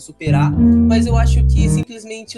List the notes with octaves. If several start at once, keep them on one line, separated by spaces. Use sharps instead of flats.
G2 D3
E2 A#3
C2
G2 D#3